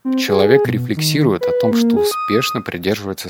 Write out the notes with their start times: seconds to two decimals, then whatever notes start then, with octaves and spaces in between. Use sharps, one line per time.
0.05 C4
0.28 G#4
0.65 B2
0.96 D#3
1.41 B4
1.72 A#3
1.97 G#4
2.11 D#6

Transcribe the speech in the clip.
Человек рефлексирует о том, что успешно придерживается